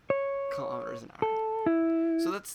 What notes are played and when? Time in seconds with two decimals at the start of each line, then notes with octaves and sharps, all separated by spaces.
0.10 C#5
1.22 A4
1.66 E4